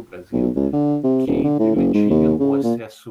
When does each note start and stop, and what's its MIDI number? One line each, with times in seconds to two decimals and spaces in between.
0.33 0.50 35
0.56 0.68 37
0.73 0.98 50
1.03 1.25 48
1.27 1.40 28
1.44 1.59 50
1.59 1.75 45
1.76 1.92 30
1.94 2.06 44
2.10 2.34 39
2.40 2.59 49
2.64 2.74 46